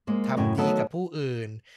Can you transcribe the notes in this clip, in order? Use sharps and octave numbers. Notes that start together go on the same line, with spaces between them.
G#3 A#3 C5
F#2 A2 C#5 G5
D#3 F#3 A3 B3 A4